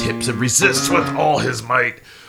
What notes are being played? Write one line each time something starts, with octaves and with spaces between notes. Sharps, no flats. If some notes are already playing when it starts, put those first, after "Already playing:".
Already playing: A#2
C3
C#3
D3
C#3